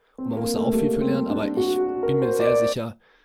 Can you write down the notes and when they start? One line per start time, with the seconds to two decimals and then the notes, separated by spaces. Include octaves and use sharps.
0.18 C4
0.37 A#3
0.55 A3
0.74 G3
1.01 C4
1.30 D4
1.57 F#4
2.03 A#4
2.22 C5
2.40 D5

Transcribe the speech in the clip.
und man muss da auch viel für lernen, aber ich bin mir sehr sicher,